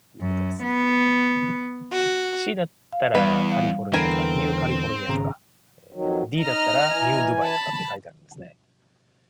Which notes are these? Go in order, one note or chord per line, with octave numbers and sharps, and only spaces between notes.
F#2
B3
F#4
F5
E2 G3 B4
F5
E2 D3 E3 C4 A#4 B4 G#5
G#1 C#3 A#5
F2 D#3 F#3
D#4 D#5 A#5 F6
E3 G#5
A5 B5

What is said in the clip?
いうことです。C だったらカリフォルニアとかニューカリフォルニアとか D だったらニュードバイとかって書いてあるんですね。